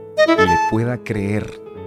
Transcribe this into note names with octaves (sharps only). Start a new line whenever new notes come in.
D#5
E4
A4
A5